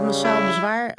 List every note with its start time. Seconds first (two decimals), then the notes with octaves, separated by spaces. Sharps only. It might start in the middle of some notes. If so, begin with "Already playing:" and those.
Already playing: C#3 G3
0.25 E4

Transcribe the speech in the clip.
het massaal bezwaar